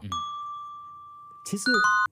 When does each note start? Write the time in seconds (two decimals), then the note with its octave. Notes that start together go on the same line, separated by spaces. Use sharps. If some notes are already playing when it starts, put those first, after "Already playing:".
0.12 D6
1.66 F#6
1.74 D#6
1.84 C6